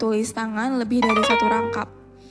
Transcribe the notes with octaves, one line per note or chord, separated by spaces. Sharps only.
B5
D6
D#5
C#5
A#4